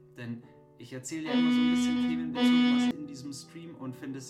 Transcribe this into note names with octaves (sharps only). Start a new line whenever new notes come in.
B3
B3